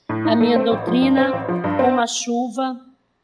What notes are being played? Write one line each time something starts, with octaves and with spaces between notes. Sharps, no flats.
A2
D#4
A3
C4
A1
F3
G2
C4
A1
F3
G2
C4